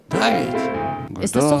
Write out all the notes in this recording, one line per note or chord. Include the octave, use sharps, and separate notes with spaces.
A3 C4 E4
G5
B2 F5
A3 C4 E4
D2